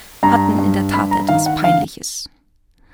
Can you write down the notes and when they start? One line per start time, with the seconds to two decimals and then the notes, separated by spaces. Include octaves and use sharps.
0.23 G2 A#5
0.59 G2
0.93 G2 B5
1.11 A#5
1.29 D#3 F5
1.46 F#5
1.64 D3 F5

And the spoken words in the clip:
hatten in der Tat etwas Peinliches.